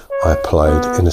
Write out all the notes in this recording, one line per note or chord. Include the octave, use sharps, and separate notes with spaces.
C#5
B3